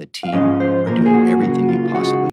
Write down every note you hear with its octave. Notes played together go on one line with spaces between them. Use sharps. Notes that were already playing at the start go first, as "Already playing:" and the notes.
F5
G#2 F3 G#3 C#4 D#5
C5
A#2 F3 A#3 A#4
G#4
F#4
C#3 F#3 A#3 F#4
F4
F4
C#3 G#3 D#4 F#4